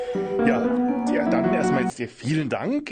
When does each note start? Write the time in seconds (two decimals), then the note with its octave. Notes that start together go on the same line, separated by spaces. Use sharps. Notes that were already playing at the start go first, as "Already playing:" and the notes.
Already playing: B4 F#5
0.14 G3 F#5
0.39 A#3
0.51 F#5
0.64 B3
0.88 A#3 C#4
1.07 D4
1.25 F#3 E4
1.44 F#4
1.63 A#3 F#4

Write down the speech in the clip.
Ja. Ja, dann erstmal jetzt dir vielen Dank.